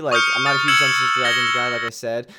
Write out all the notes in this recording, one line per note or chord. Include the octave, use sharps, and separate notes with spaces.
C#6 D#6 F6 G6 C#7
D#6 A6
E6 G#6 C#7 E7 F#7
G#6 A#6 G7